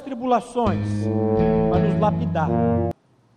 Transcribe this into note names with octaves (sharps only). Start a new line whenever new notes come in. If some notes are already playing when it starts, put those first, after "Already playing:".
G#2
A2
D1 E3 A3
F#2 E3
A#2